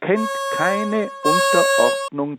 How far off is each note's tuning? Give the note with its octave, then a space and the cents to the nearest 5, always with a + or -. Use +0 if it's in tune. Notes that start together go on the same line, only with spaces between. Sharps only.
C#5 -20
C#5 -15